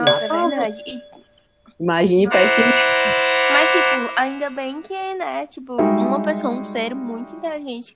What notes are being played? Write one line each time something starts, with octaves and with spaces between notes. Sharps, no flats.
D5
E4 C5 D5 F#5 A#5
G3 G#3 D#4 F#4 E5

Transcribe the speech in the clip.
Nossa, é matava. verdade. E- Imagine negra. mas, tipo, ainda bem que, né, tipo, uma pessoa, um ser muito inteligente